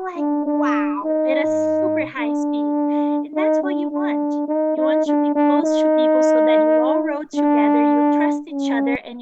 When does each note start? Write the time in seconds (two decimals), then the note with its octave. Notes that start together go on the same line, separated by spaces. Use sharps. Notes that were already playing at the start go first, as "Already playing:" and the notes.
0.18 D4
0.46 D4
1.04 D#4
2.19 D4
3.34 D#4
3.63 D4
3.92 D4
4.48 D#4
4.77 D#4
5.07 D4
5.35 D4
5.63 D#4
7.35 D4
8.51 C#4